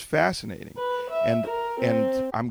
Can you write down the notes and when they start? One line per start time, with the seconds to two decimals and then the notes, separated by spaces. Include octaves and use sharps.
0.77 B4
1.10 E5
1.47 A#4
1.80 C4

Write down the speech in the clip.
fascinating and and I'm